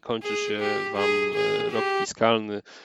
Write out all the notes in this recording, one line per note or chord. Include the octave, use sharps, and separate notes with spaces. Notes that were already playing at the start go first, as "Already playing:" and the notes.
G#4
G4
G#4
G#4
G4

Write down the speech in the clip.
kończy się Wam e, rok fiskalny,